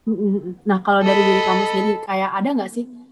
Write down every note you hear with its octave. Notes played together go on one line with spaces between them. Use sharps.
A4 D#5 B5